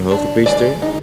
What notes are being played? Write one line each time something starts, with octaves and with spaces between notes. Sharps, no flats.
D4
G#3 D5
D#4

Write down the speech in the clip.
hoge priester,